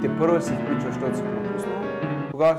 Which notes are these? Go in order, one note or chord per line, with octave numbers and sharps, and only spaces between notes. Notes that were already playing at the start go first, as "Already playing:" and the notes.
Already playing: A2 D3 F#3
A3
D4
D2 B2
A#2
D3
B2
F3
G#3
B2
G3
A#3
C#4
D#3 E3
D3
C#3